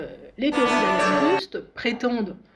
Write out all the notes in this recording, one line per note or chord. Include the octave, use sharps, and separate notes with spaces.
A#3 B3 D4
B3 D4 E4
D4
A3 C#5 D5
C#3
F#4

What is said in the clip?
les théories de la guerre juste prétendent